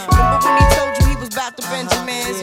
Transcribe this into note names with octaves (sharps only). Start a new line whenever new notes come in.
F#5 C#6
E5
C#5 A5 B5 C6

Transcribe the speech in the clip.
Remember when he told you he was about to Benjamins?